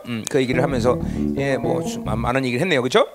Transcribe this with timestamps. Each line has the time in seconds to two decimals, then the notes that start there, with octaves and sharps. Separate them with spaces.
0.53 E3
0.71 F1
0.87 E3
1.00 D1
1.16 D2
1.37 C#3
1.64 E3
1.85 A#3
2.05 C2